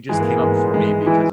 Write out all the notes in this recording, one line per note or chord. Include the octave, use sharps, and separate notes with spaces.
G#2 E3 G#3 G#4
A#3
B3
G#2 E3 G#3
G#2 E3 G#3
E3 G#3 E4